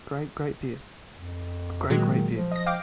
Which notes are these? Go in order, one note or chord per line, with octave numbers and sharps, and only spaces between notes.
F2
A#2 D#3 F#3 G#3
F3
D#5 A#6
F5 G5 D6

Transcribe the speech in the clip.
Great, great beer. Great, great beer